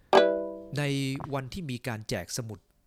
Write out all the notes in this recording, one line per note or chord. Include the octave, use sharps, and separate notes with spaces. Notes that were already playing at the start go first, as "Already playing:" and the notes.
G3 E4 B4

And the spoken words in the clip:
ในวันที่มีการแจกสมุด